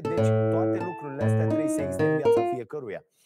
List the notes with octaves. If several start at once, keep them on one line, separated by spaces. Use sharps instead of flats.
A4
A2
A5
A2
D#4
F#2
D#3
A#4
F4